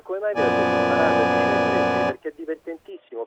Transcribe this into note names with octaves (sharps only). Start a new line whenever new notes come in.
F#2 A#2 F3 B3 D5 G#5